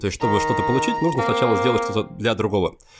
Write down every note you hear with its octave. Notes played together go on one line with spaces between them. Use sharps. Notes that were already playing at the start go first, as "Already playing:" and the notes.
D#3 A#5
A#3 C4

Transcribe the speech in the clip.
То есть, чтобы что-то получить, нужно сначала сделать что-то для другого.